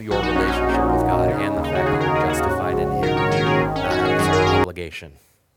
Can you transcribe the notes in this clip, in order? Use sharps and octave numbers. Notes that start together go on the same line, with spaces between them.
A#1 F#4
D#4
A#1 C#4
D#4
A#2
A#1
C#3
D#2
D#4
F#4
D#2 G#4
A#4
C#3 G#4
F#4
G#2
A#1
D#3 A#4
C#5
D#3 A#4
G#4
G#1
C#4
G#1 F#4
G#4
F#2 G#4
A#4
G#4